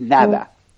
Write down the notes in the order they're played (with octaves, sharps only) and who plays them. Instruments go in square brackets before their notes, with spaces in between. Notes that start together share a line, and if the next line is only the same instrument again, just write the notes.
[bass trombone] G#3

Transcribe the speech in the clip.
nada,